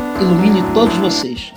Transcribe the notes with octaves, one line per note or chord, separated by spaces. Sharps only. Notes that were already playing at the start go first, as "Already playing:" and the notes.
Already playing: B3 D4
A1
F#3
A2
A1